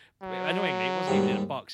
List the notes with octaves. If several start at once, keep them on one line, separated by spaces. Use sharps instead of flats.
F#3
D#2 G#2 G3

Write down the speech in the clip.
Annoyingly, it wasn't even in a box.